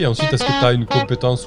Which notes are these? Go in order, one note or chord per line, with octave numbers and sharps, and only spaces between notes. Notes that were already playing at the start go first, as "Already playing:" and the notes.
D#4
B3
C#4
C#4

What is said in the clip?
Et ensuite, est-ce que t'as une compétence?